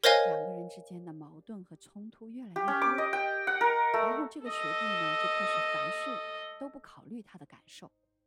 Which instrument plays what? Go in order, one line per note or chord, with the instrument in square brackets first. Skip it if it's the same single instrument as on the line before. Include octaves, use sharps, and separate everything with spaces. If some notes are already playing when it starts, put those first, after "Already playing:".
[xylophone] A#4 C5 C#5 D#5 F5 G#5
[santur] G4
C#4
D6
D#5
G5
F#5
A#4
A3
[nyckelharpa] A4 D#5